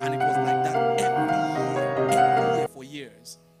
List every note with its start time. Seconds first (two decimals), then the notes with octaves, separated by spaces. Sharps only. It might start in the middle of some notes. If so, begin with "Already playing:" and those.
Already playing: C3 F5
0.20 F#5
0.35 C3
0.47 F#5
0.74 A#3 F5
1.02 F#5
1.16 D#3
1.29 F5
1.55 C3 D#5
1.76 C#5
1.96 C3 D#5
2.09 F5
2.17 F#5
2.36 A#3 F5